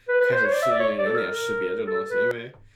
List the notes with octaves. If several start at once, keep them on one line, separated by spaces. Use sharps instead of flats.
B4
B4
C5
C#5
D5
E5
D5
C#5
D5
A4
A#4
A#4
A4
B4